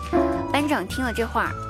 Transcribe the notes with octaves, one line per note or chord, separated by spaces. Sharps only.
C#4 E4 F4